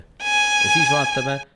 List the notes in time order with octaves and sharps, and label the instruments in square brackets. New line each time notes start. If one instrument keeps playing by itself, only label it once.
[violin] G#5